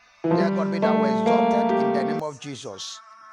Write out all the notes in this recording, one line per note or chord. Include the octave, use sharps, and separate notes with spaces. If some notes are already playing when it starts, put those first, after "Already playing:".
E3
F3
G3
A3
A#3
G4